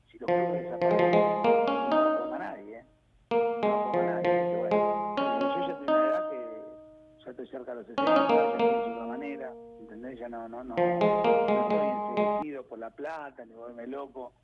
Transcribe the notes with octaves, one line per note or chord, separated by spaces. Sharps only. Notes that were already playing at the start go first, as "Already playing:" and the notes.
F3
F3
G#3
F3
G#3
A#3
C#4
D#4
A#3
G#3
F3
F3
G#3
C#4
C#4
D#4
C#4
D#4
C#4
A#3
A#3
F3
G#3
A#3
G#3
G#3
G#3